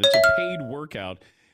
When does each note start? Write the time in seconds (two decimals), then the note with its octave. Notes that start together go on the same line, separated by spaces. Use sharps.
0.04 C#5
0.14 E5
0.24 F6